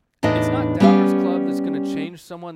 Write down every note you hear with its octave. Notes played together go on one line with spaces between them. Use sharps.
E2 A2 D4 D#4 D#5
G3 B3 C#4 G4 F5